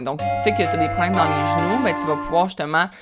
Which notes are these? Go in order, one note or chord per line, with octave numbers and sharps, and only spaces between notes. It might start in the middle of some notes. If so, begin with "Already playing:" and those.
G2 C#4 F5
E3
D4 F4 G4
F4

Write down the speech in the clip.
Donc, si tu sais que tu as des problèmes dans les genoux, ben, tu vas pouvoir justement,